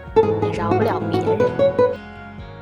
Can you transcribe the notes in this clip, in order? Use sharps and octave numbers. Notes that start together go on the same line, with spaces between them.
A4
G#2 E3 G#4
G#4
G#2 E3
F#4
G#4
F#4
G#2 E3
F#4
A4
E2 B2 B4
C#5
B4